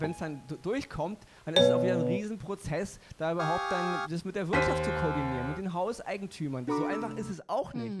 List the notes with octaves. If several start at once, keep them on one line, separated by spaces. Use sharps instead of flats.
G#5
B2 B3 C#5 G#5
G4 F5 G#5 C#6 D#6 F6
D#2 C5 B6 D#7
D4 F#4 A4 A#5 B5 D6
C3 A3 E6